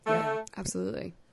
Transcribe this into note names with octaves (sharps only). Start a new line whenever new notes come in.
A3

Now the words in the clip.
Yep. Yeah. Absolutely.